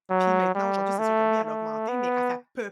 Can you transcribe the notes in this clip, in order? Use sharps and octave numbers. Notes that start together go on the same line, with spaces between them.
F#3
G3
A3
A3
B3